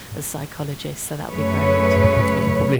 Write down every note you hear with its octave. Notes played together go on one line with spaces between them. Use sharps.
F#2 C#3 A3 B4 C#5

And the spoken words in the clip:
as psychologists. So that'll be great. You can probably